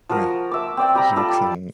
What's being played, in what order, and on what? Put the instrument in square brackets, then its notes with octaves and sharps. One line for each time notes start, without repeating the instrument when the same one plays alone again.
[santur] F3 F#4 A#4
E5 D6
C4 D5 G5
G3 G4 A#5 B5
F4 A4 D5